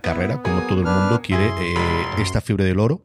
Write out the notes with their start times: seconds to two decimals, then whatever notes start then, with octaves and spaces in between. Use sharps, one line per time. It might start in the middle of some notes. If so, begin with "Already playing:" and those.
0.04 B3 E4
0.45 F#3 A#3 G#4 G#5 D#6
0.85 D4 B4 F6
1.32 F#2 E4 G#4 C6
1.76 F1 G#3 B5
2.13 F#2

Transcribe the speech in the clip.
carrera, como todo el mundo quiere eh, esta fiebre del oro.